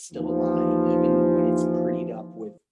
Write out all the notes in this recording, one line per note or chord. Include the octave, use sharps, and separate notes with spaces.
D#2 E3 F3